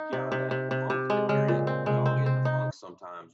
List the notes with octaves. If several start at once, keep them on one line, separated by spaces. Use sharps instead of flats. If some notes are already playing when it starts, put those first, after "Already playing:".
Already playing: D#4
C3
C3
C3
C3
C3
G#3
C#3 G#3
A#2
C4
C3 G#3
C4
C3
C4
D#4